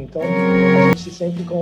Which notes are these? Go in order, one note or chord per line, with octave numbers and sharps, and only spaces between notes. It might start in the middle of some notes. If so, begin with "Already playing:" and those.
C#3 F#3 C4 A#4 C#5